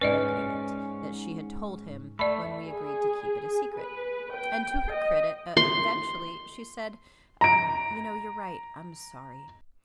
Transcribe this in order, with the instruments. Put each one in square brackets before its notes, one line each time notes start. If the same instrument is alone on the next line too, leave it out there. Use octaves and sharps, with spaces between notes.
[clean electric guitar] G#2 C#4 [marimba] B4 D5 D#5
[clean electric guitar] A3 [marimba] D5 B5
[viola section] G#4
B4
G5
D#5
[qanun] C6
[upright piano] A#5 D7